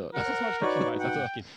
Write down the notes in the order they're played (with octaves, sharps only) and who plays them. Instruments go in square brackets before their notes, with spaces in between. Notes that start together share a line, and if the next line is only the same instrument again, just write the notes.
[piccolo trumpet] A#4 [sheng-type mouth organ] F#5
[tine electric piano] D#4 F#4 B4 [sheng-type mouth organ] C#5 D5
[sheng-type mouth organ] F#5 [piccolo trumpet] G5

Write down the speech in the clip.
la- lass uns mal stückchenweise Also- durchgehen.